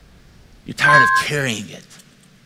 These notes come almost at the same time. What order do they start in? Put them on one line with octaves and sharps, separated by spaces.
G6 C6 G#6